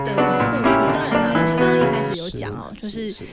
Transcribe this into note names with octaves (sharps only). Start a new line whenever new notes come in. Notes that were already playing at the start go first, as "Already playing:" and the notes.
Already playing: C#3
F#3 B3 D4 F#4
A#2
A#3 C#4 E4 G4
D3
A#3 D4
E3
B3 F#4
C#3